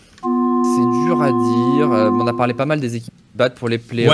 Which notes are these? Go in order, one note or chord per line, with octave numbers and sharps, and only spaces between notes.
B3 F4